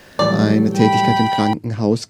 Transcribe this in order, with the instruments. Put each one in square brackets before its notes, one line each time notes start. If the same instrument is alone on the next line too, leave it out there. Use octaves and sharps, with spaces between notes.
[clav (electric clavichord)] A2 E3 F#3 [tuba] G3 [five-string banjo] D5
[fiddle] G5 B5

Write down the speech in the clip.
eine Tätigkeit im Krankenhaus.